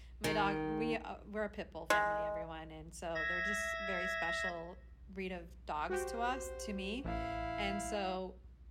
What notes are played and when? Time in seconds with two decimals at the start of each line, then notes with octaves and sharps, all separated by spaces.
0.24 D#3
1.90 G#3
3.15 E5 G#6 A#6
5.90 F#4 G4 C5
7.05 A1 E4 F5